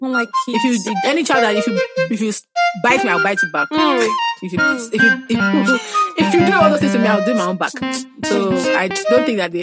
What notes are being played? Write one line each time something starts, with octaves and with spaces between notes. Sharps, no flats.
F6
C6
A#5
A#5
G5
A#4 F5
D#5
C5
C5
F5
F4
G4 G5
F6
G6
F6
F4 C6
C6
A#5
D#4 F6
C4 G6
A#3
G3 F6
F6
D#6
G3 A#5
G5
G3 F5
G5
G3
G3
D#5
C4
D#4
C4
D#4 C5
G4
D#5
D#4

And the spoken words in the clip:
I don't like kids. If you any child that if you if you bite me, I'll bite you back. Mm. If you Mm. if you if you if you do all those things to me, I'll do my own back. So I don't think that they.